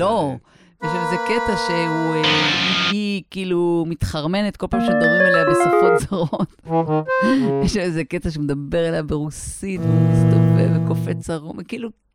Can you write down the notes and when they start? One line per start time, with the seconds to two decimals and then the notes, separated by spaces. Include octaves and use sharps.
0.82 A#3 B4 B5
2.24 F#2 F3
4.73 A#3
4.88 D5
5.04 A6
5.20 C#5
5.34 E6
5.47 F4
5.60 F5
5.73 G#4
5.85 A#4
6.68 E3
6.84 D#3
7.08 C5
7.36 C#3
9.79 A#2 E3